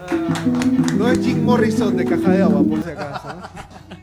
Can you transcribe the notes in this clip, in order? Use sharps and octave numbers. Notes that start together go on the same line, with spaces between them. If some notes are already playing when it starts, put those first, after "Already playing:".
E4
E3
B3
C4
E3
G3
E4
D#3
A3
A4
B3
F#4
E4
F#3
A3
D#4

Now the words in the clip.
No es Jim Morrison de Caja de Agua, por si acaso.